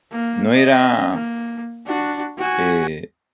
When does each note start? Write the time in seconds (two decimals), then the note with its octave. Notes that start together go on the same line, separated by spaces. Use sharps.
0.12 A#3
0.55 D#5
1.13 A#3
1.86 D4 F#4
2.38 F#4 G#5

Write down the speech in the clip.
no era. eh,